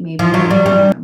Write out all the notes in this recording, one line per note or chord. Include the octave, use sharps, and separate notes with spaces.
F3
F#3
G3
G3